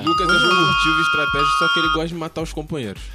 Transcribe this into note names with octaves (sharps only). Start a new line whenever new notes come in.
D#6
F6
D#6
C#6
D#6
F6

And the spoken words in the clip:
O Lucas Vou é junto. furtivo e estratégico, só que ele gosta de matar os companheiros.